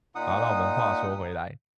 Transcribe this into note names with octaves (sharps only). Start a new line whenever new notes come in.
A#2 D#4 F#5 D#6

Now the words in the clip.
好，那我们话说回来，